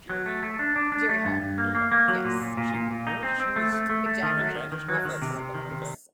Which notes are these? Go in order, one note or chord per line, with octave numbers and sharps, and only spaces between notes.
F#3
A3
A3
D4
D4
D4
A3
G2
G2
A#3
A#3
A#3
F#3
A#2
A#2
A#2
A#2
A#2
D#4
C4
C4
A3
A3
A3
A3
D#3
F#3
D#3
D#3
F#3
D#3
C3
C3
D#3
C3